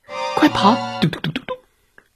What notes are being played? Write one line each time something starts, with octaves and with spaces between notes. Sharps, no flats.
C5 D5 G5 A#5 D6 D#6
A#2 C#5 F#5 A5 B5 F6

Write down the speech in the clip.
快跑！嘟嘟嘟嘟嘟。